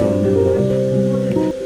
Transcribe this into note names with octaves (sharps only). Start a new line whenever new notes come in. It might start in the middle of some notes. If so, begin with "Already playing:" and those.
Already playing: A#2 F#3 D5
A#2 F#3
A#4
C5
C3 G3 D5
C3 G3
A#2 F#3
D#4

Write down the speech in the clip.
mm,